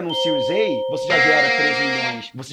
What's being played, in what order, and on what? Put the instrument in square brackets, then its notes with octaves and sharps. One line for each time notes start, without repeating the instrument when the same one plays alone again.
[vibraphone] C5 A#5 [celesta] G7
[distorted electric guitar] A#3 [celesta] F#5 E6 C7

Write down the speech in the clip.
no Series A você já gera 13 milhões, você